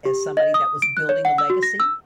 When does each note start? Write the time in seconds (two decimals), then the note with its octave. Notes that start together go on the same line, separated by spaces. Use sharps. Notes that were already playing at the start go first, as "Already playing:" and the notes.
0.05 G4
0.37 D#5
0.54 D#6
0.82 D7
0.97 F#6
1.09 C#5
1.25 F#5
1.38 E6
1.50 F#4
1.63 A#6
1.80 E6